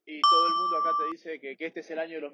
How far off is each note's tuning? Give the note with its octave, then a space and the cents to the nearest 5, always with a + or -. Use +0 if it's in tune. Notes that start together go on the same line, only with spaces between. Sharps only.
D6 -5